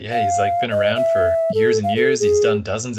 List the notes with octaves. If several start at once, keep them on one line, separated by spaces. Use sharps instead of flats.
F5
D#5
E5
A4
F5
A4
G#4